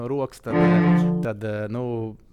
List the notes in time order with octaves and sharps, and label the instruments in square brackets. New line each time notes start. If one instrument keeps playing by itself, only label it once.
[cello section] D3 F3